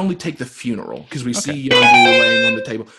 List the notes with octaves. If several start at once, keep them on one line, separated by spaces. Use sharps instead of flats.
B4
G#5
G5
C5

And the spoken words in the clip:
only take the funeral because we Okay. see Yondu laying on the table.